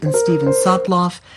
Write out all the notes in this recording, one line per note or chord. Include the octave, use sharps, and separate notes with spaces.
C5
A#4
C5